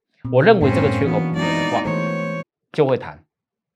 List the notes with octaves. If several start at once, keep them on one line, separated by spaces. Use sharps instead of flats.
B2 C4
F#2 A2 G#3 A#3 C4 C#4 A#4
E3 B3 D4 F#4
G#3 B3 D#4 E4 D5
E3 A3 G#4 C5 C#5